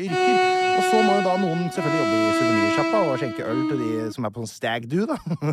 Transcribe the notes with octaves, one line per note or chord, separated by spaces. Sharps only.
F#4
E4
D#4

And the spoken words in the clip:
yrker. Og så må jo da noen selvfølgelig jobbe i suvenirsjappa og skjenke øl til de som er på sånn stag do, da.